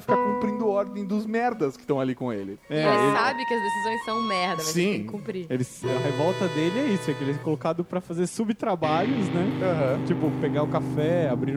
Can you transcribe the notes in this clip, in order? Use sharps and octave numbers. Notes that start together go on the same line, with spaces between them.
B3 B4
G#3
A#5
C#6
B2 D#3 F#4 G4 A4 B4 E5
C3 D#3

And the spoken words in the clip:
ficar cumprindo ordem dos merdas que estão ali com ele. E ele, sabe que as decisões são merda, mas Sim. ele tem que cumprir. Ele, a revolta dele é isso, é que ele é colocado pra fazer subtrabalhos, né? Aham. Tipo, pegar o café, abrir